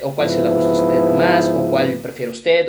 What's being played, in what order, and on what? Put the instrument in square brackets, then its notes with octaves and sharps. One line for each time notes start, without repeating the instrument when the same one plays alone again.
[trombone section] G#2 F3 B3 E4 B4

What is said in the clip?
¿O cuál se le ajusta a usted más? ¿O cuál prefiere usted?